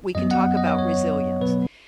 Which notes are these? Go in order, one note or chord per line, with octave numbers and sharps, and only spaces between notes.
F#2 F#3 B3 D#5
F#5
D#5
C#5
C#5
B2 F#3 B3 B4